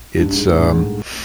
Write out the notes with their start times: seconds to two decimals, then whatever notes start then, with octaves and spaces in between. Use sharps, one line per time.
0.18 G2
0.32 G#2
0.48 A2
0.63 G#2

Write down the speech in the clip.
It's um,